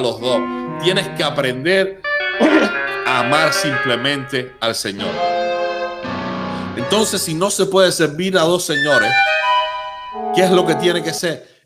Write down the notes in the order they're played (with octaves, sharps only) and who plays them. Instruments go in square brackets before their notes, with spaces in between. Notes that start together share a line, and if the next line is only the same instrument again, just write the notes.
[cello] B3 F4
D#3
[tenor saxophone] D5
F#4
G3
F4
F4
C#3
G4
F4
G3
C#4
G3
G#4
[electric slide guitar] A3 G#4
[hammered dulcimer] F3 G#3 [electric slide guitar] C5
[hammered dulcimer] G#3
[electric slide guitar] F#2 B3 [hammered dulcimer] C#4 D4
[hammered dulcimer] C#4 D4 [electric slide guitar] C#5
[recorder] A6
F#6
G5
D#5
B5
[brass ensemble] A3 G#4 F#5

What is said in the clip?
los dos. Tienes que aprender a amar simplemente al Señor. Entonces, si no se puede servir a dos señores, ¿qué es lo que tiene que ser?